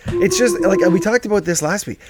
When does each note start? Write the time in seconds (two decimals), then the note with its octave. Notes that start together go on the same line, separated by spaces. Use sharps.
0.11 F4
0.28 F#4
0.46 F4
0.59 E4
0.71 F4
0.83 E4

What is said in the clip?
It's just like we talked about this last week.